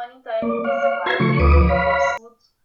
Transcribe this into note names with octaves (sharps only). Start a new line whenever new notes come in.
A#3 D5
C#5 F5
F#4 B4 E5 A#5 C6 G#6
C#3 F3 A3 C#6
D2 F3 B4 D6 D#6
C#5 F5 B5